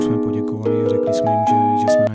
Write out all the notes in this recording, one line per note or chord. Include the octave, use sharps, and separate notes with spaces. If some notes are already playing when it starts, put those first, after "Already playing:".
Already playing: B3 D#4 G#4
B3 D#4 G#4 A#4
B4
E5
G#5
B3 D#4 G#4 G#5
D#5